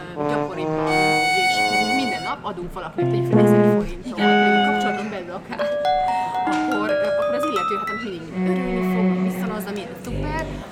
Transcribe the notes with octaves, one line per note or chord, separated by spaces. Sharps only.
D3
D#3
F#5
G#2
C3 F4
B2 G#3 A3 F4
G#3 F#5
D5
F#5
A#5
F#5
D#4
F6
D5
D5
D#6
D#6
E6
B6
F#3
G1